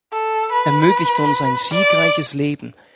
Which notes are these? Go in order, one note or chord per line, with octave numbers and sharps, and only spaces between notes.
A4
B4
D5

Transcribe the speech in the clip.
ermöglicht uns ein siegreiches Leben,